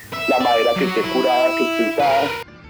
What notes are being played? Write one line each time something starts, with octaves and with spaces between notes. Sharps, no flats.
E5
D5
F#3
E4
A#4 B4